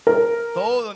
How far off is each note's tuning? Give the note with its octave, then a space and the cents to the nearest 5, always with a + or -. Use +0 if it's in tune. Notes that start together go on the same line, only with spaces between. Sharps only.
A#4 +0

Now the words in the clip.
Todos